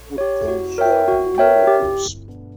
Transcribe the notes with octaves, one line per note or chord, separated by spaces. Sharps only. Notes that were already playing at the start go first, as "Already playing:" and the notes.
G4 C#5
F#4
A#4 C#5 E5 G5
F#4
A#4 C#5 E5 G5
G4